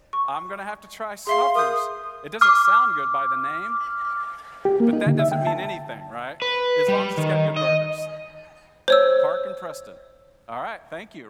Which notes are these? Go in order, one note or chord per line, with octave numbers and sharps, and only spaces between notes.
C#6
G#4 E5 F5 C6
A#4 D#6 G6
D6 F6
G4
A#3
D#4
D3
E5
G5
A5
B4
G3
D#3
D#5
C5 C#5 E6